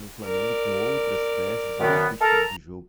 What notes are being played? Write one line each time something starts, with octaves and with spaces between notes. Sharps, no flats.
A#4 D5
F#2 D#3 B3
A4 A#4 A5 A#5